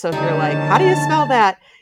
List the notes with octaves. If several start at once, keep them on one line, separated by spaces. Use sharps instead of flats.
A#1 D3 D#3 G3 C#4 D#4 A5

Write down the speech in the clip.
So if you're like, how do you spell that?